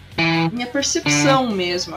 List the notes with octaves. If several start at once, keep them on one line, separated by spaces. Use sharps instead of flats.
E3
D3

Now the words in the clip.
minha percepção mesmo.